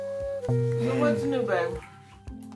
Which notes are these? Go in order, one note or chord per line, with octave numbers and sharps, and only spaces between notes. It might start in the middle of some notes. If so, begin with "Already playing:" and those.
Already playing: C#5
B4
B2 A#4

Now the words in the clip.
So what's new, babe?